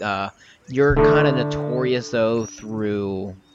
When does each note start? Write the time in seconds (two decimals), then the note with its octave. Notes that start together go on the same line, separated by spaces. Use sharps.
0.96 A2 D3 A3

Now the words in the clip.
Uh, you're kind of notorious though through